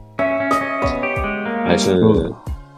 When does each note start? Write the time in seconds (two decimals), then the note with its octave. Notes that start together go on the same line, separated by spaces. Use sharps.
0.19 C#4 E5
0.40 C#4
0.51 D#5
0.61 C#4
0.82 B3 C#5
1.03 G4
1.24 G#3
1.46 A#3
1.66 G3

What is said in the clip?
还是